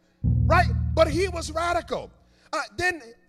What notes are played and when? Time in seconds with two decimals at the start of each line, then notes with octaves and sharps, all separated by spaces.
0.24 A#1 D#2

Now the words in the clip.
right? But he was radical. Uh, then,